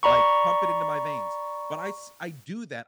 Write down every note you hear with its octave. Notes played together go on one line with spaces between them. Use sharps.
D5 A#5 B5 C#6